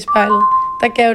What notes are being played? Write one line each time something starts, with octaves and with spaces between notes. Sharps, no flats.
D6
F#6
C6
C6
C6